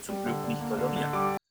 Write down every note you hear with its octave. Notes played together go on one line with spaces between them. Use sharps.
G3
D3
D3
A#3
D3
D3
G3 D6